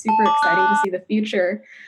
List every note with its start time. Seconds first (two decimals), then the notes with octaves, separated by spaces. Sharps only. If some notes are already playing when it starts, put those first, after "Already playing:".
0.09 A5
0.26 D6
0.42 F#6
0.59 A5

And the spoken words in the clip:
super exciting to see the future